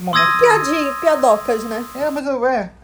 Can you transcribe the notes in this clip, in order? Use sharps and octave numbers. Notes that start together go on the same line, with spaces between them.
C6 D#6 E6 G#6 A#6 D#7